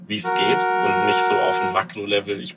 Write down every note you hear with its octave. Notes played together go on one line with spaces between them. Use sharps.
F#4 A#4